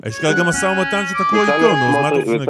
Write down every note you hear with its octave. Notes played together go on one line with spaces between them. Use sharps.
C#5
F#5
C#4
D6
G#4
G#5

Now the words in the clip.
יש כרגע משא ומתן שתקוע איתו, נו, אז מה אתה רוצה להגיד?